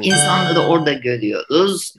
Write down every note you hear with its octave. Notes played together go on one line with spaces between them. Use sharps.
D3 F#5 G6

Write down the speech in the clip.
İnsanları orada görüyoruz.